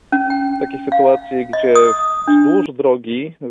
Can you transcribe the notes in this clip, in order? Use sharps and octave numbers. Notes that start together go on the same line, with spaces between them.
C#4
G5
F5
D#5
D#6
D4